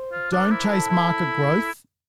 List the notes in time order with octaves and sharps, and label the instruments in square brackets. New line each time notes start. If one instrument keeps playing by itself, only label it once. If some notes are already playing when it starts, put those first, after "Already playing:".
Already playing: [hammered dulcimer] C5
[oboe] F4
D4
[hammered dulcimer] A#4
[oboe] E4
[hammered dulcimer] A4
[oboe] E4
E4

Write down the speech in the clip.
don't chase market growth.